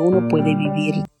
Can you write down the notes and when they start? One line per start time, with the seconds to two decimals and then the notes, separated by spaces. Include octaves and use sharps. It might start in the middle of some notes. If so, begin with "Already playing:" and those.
Already playing: D5
0.12 A#2
0.39 G3
0.65 G3